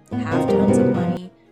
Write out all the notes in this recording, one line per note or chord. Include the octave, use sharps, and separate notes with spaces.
A2 B3
B2 D#3 C4 E4 F4
F2 B2 G3 G4 A#4
C3 B3 C#4 E4 F#4
F3 F#3